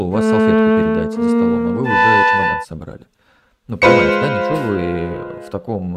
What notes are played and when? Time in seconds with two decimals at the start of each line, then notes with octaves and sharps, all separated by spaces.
0.16 A3
1.16 A#3
1.88 B4 A5
3.82 G#3 F4 B4 C5 C#7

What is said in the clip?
у вас салфетку передать за столом, а вы уже чемодан собрали. Ну, понимаете, да, ничего вы в таком,